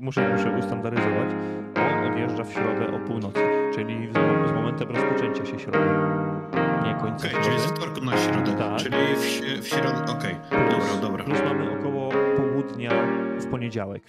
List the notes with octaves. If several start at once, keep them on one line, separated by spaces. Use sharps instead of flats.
G2 G3 A#3 C#4
G#2 F3 G#3 C4
G#2 F3 A#3 D#4
G#2 G3 C4
C#3 G#3 D#4
F2 D#3 G#3 C#4
C#3 G3 C4 D#4
G2 D#3 A#3
F2 C3 D#3 A#3
D#3 G#3 D#4
G#2 F3 G#3 C4
A#2 G#3 C#4
D#3 A#3 C#4
C#3 G3 A#3 D#4
G#2 G3 C#4
C#3 G#3 C4
A#2 G3 C#4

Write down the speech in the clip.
muszę, muszę ustandaryzować. On odjeżdża w środę o północy, czyli z, mo z momentem rozpoczęcia się środy. Nie końca czyli środy. z wtorku na środę, Tak. czyli w, w środę, okej, Plus, dobra, dobra. plus mamy około południa w poniedziałek